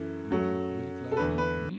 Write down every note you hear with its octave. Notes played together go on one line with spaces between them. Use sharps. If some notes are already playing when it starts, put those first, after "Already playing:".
Already playing: F#2 E3 A3
F#2 F#3 A3
A4
E2 D3 A3 B4
B4